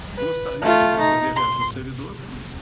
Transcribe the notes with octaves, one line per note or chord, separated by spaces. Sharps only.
B4
A3 F4
D#4
C6